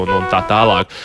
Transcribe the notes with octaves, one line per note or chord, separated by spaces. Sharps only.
B4
F#4
E4
E4
B4